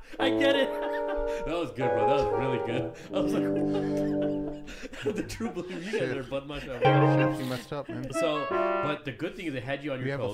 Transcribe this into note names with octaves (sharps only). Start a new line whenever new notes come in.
A2
D4 G#4 A#4
F2 C#3 B4 D5 G#5
G#4 C5 G#5
C#3 G4 A#4
E2
G2 D3
C#3 D#4 C5 G5
E5
C#5
G3 F4 F#4 E5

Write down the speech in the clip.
I get it. that was good, bro. That was really good. I was like, what? the true believers, You guys are butt much, bro. shit, you messed up, man. So, but the good thing is they had you on your We have toes.